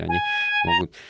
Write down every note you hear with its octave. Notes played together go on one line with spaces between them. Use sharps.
G#5
A#5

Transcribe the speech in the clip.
они могут